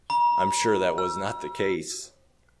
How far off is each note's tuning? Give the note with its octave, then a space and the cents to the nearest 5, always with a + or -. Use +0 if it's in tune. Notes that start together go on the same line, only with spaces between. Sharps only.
A#5 +45
E6 +30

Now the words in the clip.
I'm sure that was not the case.